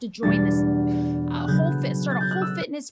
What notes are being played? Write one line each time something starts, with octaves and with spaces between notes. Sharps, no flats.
E2 B2 G3 D4 A6
F#6
C#3 F#3 B3 G6
A6
G6
F#6
E6